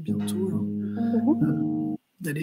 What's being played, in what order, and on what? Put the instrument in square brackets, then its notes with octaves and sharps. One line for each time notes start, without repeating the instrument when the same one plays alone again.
[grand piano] G#2
G#2
A#3
D#3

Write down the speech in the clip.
bientôt, mhm. d'aller